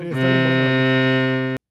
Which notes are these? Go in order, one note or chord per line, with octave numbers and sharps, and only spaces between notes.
C3